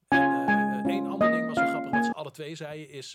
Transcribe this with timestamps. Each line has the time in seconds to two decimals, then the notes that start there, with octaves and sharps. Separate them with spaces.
0.12 C#4 F4 G#5
0.48 G#3 G#5
0.85 C#4 F4
1.21 A#3 D#5
1.57 C#4 F4 F5
1.93 A#3 G#5